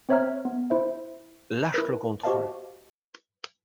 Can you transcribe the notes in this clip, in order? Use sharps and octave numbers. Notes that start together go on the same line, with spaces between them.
C4 C5 C#5 E5 A#5 F6
B3
E4 C5 E5
E4 A#4 B4
F#4 G4 C5 D#5 F5 A5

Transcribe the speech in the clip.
Lâche le contrôle.